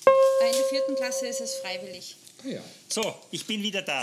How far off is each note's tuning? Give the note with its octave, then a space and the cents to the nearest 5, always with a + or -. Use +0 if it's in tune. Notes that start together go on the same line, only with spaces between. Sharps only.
C5 +40